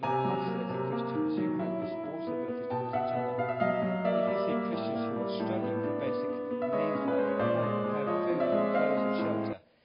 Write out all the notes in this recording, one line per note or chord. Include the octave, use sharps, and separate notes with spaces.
C3 G#5 A#5
F#3
A#3
C3
A#3
D#3
F#3
E4
E4
E4
B3
B3
B2 G5 A5
B2 E5 F#5
B3
B2 F5
E5
F#3 D#5 F5
F#3
A#3 D5 E5
G3
A#3
A2
A#3
G3
A2
B3
D4
B3
B3
B3
E5
G#3 C#5 D#5
C#4
B4
G#3 C5
C#5
A#2 C5 D5
G#3
G#3
F3 C#5 D#5
C4
D5 E5
G#3
C4 D#5 F5
G#3
A2